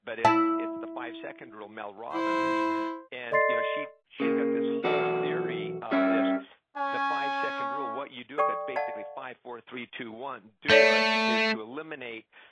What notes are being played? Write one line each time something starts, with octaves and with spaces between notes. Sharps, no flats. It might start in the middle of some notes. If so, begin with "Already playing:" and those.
E4 A5
E4 C5
A4 D5 D#5 C6 A6 C7
C#3 A#3
B1 E2 F#4 A4 D5
G3 C#4 E5
C#4 G#5
A4 D5 G5 C#6
D5 D#5 F5 F#5 A5
A3 A4 C#5 D5